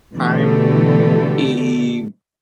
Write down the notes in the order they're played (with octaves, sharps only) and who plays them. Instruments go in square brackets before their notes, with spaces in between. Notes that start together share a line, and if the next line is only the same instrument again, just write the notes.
[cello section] B2 D3 E3 A3 G4 A4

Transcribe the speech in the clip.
time y